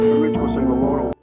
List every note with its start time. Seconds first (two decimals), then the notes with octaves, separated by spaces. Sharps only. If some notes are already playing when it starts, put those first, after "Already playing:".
Already playing: A#2 A4
0.11 A#2
0.35 C2
0.58 C4
0.82 G3